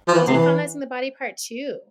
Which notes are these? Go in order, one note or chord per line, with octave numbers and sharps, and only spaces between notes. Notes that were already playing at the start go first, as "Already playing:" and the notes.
F3
E3
B3
C3
E3